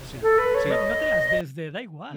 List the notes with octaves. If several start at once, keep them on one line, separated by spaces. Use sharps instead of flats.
A4
B4
C#5
D#5